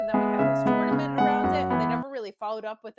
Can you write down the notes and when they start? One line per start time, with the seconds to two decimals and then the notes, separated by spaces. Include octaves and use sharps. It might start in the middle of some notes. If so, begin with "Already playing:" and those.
Already playing: E5
0.14 G#3 B3
0.39 C#3 E5
0.66 G#3 B3
0.91 C#3
1.18 G#3 B3 F#5
1.43 F#2 F#5
1.70 E3 B3